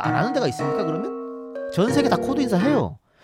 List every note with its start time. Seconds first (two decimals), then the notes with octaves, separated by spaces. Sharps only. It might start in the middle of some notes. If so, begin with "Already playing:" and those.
0.04 D#3 F#5
0.59 C4 A#4 D#5 E5 C#6
1.55 C#5
1.88 D#1 D#2 F4 A#4 B4 F5
2.60 A2 D3 F4